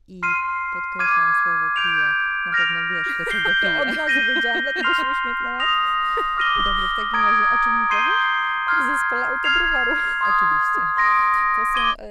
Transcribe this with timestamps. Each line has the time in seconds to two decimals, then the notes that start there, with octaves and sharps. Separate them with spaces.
0.23 C6 F6 C7 D#7
0.99 D6 F6 G#6 D#7
1.76 G6 D7 F7
2.52 F6 A#6 D7 F7
3.29 G6 C7 G7
4.07 G6 A#6 D#7 G7
4.83 C6 F6 C7 F7
5.60 D#6 A#6 F7
6.37 D6 F6 A#6 D#7 G7
7.14 A#5 D#6 G#6 D7
7.90 C6 G6 C7 D#7 G7
8.67 C6 F6 G#6 C7
9.44 F6 G#6 C7 F7
10.21 C6 D#6 G#6
10.97 C6 D#6 A#6 D7
11.75 D6 G#6 D#7 G7